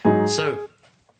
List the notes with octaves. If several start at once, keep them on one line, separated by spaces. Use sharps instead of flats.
G#2 F#3 D#4 G#4